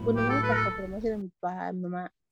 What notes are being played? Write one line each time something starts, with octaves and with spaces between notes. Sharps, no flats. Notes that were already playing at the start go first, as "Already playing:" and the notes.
Already playing: A2 F#3 B3 E4
G4
A4
B4
A4